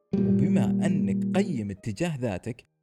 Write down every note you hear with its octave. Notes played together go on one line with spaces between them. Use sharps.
A#2 G3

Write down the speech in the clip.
وبما أنك قيم اتجاه ذاتك